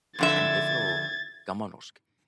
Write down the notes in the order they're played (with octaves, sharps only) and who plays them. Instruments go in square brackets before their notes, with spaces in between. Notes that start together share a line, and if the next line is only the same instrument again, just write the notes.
[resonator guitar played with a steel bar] F2 D3 E5 [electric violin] G#6 A6